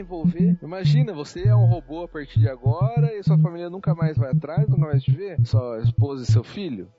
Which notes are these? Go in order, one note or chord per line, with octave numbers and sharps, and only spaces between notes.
F3
F3
D3
A#2
A2
A#2
C3
D3
D#3
D#3
D#3
A#2
D#3
D3
C3
D3
C3
C3
A#2
A2
A#2
A2
A2